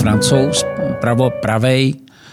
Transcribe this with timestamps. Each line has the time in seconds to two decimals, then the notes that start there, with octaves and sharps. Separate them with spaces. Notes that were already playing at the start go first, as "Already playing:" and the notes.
Already playing: E2 C#3 G3 B3 D4
0.13 B4
0.31 C#5
0.35 D5
0.57 C#5
0.80 C#5
1.23 D5